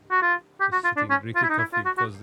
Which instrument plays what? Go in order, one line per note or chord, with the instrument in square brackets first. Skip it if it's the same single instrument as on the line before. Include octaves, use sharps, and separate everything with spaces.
[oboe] F#4
F4
G4
F#4
F4
D4
C#4
F4
E4
D#4
E4
F4
F#4
F#4